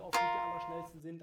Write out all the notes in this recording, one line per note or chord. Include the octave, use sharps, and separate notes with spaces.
F4 A#4